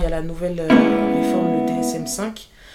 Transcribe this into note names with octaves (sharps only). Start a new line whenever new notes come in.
G#3 A#3 B3 C#4 E4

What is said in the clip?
y a mm. la nouvelle euh, réforme, le DSM5,